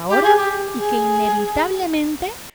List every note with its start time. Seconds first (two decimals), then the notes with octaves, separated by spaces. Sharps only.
0.09 G4
0.23 G#4
0.37 G4
0.77 G#4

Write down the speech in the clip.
ahora y que inevitablemente